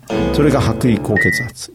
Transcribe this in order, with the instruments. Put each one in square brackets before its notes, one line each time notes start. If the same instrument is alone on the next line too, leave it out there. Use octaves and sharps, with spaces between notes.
[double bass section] C2 G#3 B3 [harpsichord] A2
[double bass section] D2
[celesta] A#6 B6